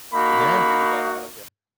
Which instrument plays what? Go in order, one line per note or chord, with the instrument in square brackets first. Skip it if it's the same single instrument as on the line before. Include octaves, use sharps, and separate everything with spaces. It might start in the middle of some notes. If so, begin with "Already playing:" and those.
[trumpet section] A#3 D#4 F#4 B5